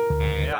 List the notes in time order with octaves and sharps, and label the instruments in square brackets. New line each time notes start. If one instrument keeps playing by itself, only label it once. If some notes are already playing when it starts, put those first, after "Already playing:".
Already playing: [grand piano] A#4
[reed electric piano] D2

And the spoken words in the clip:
and Yeah.